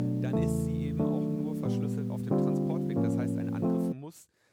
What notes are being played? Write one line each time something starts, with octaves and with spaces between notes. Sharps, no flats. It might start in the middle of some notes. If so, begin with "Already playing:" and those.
Already playing: B2 F#3 A3 D4
E2 C#3 E3 A3
D#3 F#3 A3 D4
A#2 G3 B3
D3 G3 C4 F4
A2 F3 A#3 C#4
F3 A3 C4